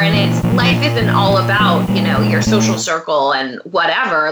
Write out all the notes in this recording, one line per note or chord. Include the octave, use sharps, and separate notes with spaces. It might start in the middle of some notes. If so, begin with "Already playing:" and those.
Already playing: E3
A#2
A#2 F3
F#3
F3
A#2
A#2 F3
A#2
A#2 F#3
A#2 G3
A#2 G#3
A#2 A3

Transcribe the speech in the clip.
And it's life isn't all about, you know, your social circle and whatever.